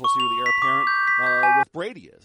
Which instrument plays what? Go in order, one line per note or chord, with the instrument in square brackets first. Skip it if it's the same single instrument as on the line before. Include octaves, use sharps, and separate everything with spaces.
[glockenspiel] C#6
F7
B6
D6
G6
B6
G6
G#5